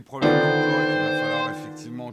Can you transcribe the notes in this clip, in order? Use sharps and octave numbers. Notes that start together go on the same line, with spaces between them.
D3 D#3 B3 F4 C5 D5 G5